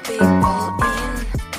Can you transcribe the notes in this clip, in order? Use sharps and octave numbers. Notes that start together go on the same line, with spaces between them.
F#2 F#6
A#5 C#6
C6 D6 G#6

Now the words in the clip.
people in.